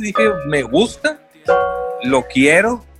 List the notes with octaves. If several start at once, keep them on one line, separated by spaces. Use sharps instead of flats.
C#5 D#5 D6 D#6
B4 C#5 F#5 C6 C#6